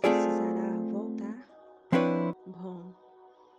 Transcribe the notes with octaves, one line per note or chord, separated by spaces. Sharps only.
A3 C4 F4 G#4 A4 D5
F3 C4 D4 E4 B4 C#5